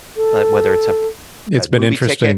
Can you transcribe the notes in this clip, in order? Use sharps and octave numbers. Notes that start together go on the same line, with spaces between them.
A4